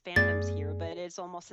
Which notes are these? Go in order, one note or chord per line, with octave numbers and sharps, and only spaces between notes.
F#2 A3 B3 G#4 D5 A6